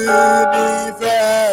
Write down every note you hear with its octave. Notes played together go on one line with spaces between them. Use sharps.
G#4 D5 G5 G#5 F6 F#6